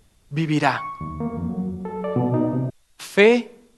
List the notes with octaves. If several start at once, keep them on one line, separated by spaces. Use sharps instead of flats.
C#6
D#2
A#3
F2
F#3
A4
D5
B2
D#4
C3